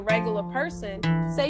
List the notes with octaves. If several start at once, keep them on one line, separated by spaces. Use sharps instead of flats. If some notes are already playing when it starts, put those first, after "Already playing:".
F3
E3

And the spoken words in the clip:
regular person, say